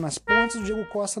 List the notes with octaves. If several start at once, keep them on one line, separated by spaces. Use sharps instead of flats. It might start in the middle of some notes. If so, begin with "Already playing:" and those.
A#4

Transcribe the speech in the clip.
nas pontas, o Diego Costa